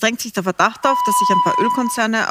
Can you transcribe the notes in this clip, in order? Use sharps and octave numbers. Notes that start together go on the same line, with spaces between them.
B5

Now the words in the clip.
drängt sich der Verdacht auf, dass sich ein paar Ölkonzerne